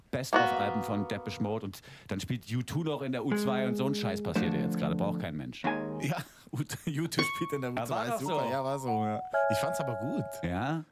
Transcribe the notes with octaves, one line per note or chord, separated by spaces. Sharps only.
A#3 B3 F#4
G#3
D3 F3 A3 C5
D#2 D#3 G#3 G#5
C#6
A#5
F#5
C#5 E5 G#5 F6 G#6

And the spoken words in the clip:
Best-of-Alben von Depeche Mode und dann spielt U2 noch in der U2 und so ein Scheiß passiert ja jetzt gerade. Braucht kein Mensch. Ja, YouTube spielt in der U2. war doch super. so. Ja, war so. Ja. Ich fand's aber gut. Ja?